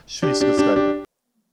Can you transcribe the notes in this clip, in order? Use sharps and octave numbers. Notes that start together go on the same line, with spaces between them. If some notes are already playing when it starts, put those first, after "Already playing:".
D4 G4
D4 G4
D4 G4
D4 G4